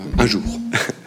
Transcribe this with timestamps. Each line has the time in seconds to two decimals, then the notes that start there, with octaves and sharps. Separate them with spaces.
0.13 F#3
0.18 G#3
0.45 A#3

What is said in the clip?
un jour.